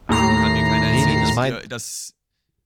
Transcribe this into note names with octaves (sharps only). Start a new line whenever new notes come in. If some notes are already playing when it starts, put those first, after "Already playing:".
D#2 A2 A#5 C7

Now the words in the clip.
Also kann mir keiner erzählen, nee, nee, dass, mein, dass.